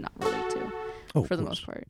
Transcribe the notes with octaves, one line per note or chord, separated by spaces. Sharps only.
F#4 A4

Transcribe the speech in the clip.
not relate to Oh, for the most part.